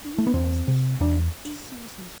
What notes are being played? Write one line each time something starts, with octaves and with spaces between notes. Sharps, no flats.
A3
B3
E2 C4
C3
E2 D4